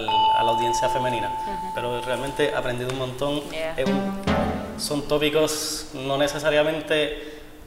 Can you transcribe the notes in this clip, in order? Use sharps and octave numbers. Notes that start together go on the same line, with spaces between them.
A5 F#7
G3
E2 D3 F#3 G#3 A3 C4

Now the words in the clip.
a la audiencia femenina. Pero realmente he aprendido un montón. Es un, son tópicos no necesariamente